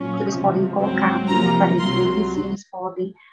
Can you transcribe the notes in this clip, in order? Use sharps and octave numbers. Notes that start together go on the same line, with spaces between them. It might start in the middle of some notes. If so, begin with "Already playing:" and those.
Already playing: A#2 F#3 C#4 F4
C#2 C3 F3
G#2 F#3 C4
C3 F3 A#3 F4 A#5
C2 C3 F#3 C6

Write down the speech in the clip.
que eles podem colocar no aparelho deles e eles podem